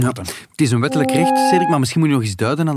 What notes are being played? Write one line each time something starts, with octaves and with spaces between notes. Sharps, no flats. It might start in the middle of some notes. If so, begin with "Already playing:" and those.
C4
G#5